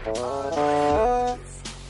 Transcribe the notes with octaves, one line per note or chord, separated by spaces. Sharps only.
A2
B2
C#3
C#3
E3
D3
A3
B3